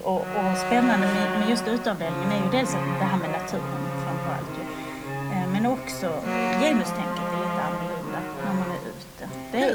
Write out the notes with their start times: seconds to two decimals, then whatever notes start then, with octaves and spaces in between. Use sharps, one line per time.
0.19 D#3 F#3
2.01 C#3 F3
2.61 C#3 F3
3.22 D#3 F#3
3.53 C#3 F3
4.44 C3 D#3
5.03 C#3
5.65 C3
6.24 F#3 A#3
6.85 F3 G#3
8.06 D#3 F#3
8.36 C#3 F3
9.27 C3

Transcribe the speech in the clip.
och, och spännande med, med just utavdelningen är ju dels det här med naturen framför allt. Ju. Eh, men också genustänket är lite annorlunda när man är ute. Det är,